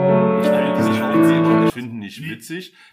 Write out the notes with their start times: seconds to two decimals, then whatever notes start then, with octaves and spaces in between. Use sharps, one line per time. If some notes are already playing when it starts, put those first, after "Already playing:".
Already playing: C#3 F#3
0.09 A3
0.44 D4
0.78 A2
1.14 E3
1.49 A3